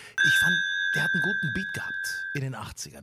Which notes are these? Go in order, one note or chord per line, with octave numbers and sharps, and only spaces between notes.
G6 G#6